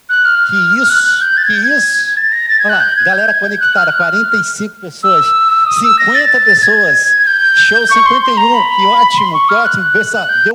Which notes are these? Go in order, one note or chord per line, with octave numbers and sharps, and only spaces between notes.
F#6
F6
F#6
F#6
G6
A6
G#6
G6
G#6
A6
A#6
A6
G#6
F#6
G6
G#6
G6
G#6
G6
F#6
F6
F#6
F6
E6
D#6
E6
A#6
A6
G#6
G6
C#6
C6
C6
A#5
B5
C6
C#6
F6
F#6
F#6
G6